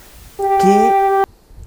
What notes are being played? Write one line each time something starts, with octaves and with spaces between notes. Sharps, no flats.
G4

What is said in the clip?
Qué